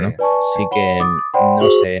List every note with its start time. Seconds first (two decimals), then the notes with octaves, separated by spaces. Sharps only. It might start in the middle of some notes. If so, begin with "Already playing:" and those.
0.19 B4 D5 G#5 A5 C#6
0.71 C#5 F#5 B5 G7
1.00 D6 D#6 A6
1.34 C5 D5 F#5 G5 B5 C6
1.61 F#4 G#4 C5 C#6 F7 F#7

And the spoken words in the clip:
¿no? Así que mm, no sé,